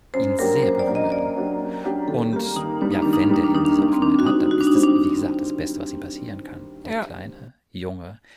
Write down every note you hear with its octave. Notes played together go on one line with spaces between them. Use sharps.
F#2 C5
F#3 A#3 D4 G4 A#4
F#2 C5
D5
F#3 A#3 D4 G4
D#5
F#2 D5
F#3 A#3 D4 G4
F#2
F#3 A#3 D4 G4
D#3 A4
G3 A#3 G4
D#3 D#4
G3 A#3 D4
D#4
D#3 D4
D#4
D4
G3 A#3 D#4
D4
D#3 D#4
D4
G3 A#3
C4
D#3 D4
F#4
G3 C4 D#4
D#3 F#4
D4
D#4
G3 C4
D4